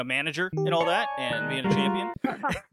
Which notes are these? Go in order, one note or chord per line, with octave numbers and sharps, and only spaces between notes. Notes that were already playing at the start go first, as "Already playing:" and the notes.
D#3 G4
C#5 D5 G#5 A5
D#3 G#3 F#6
G3 G#3 F4 F#4 A#4